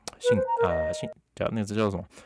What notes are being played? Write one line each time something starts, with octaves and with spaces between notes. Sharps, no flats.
B4
C5
A#5
A#4
D#5